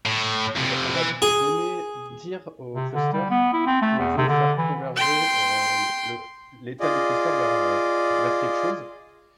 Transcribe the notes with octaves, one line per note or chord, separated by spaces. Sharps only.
A2
F2 C3
E3
G#4
C3
D3
G3
B3
E4
C4
A3
E2
C3
D3
E3
G5 C6
F4 G#4 D5 D#5